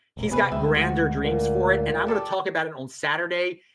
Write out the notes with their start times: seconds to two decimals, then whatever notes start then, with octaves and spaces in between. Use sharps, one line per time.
0.17 E1 C2 A#2
0.31 C3 B3 G#4 B4
0.51 D2 G#3 E5 G5
0.75 F#4
1.25 A#2
2.07 G4 A4 D5